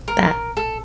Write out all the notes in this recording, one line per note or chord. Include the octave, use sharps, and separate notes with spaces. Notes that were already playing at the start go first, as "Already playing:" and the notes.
A#4
A4